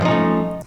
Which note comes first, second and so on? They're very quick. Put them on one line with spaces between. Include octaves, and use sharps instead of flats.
F3 D#4 C#4 A3